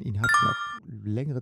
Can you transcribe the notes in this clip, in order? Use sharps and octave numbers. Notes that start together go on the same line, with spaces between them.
F6
A6
D6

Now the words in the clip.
ihn habe ich auch längere